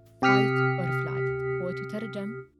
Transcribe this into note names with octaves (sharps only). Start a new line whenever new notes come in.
C3 G4 D#6 F6 B6 C#7